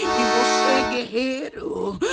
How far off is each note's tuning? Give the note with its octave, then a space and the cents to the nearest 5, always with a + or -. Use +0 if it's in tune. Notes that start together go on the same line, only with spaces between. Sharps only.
A3 +0 D#4 +0 F#4 +0